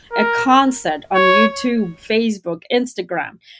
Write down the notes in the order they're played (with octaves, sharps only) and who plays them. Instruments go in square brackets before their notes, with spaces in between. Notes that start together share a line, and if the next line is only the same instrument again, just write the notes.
[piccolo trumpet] A#4
C#5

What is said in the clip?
a concert on YouTube, Facebook, Instagram,